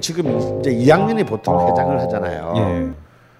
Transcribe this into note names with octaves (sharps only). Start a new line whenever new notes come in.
G#1
D#3
G#5
F2
C4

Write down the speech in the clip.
지금 이- 이제 2학년이 보통 회장을 하잖아요. 예.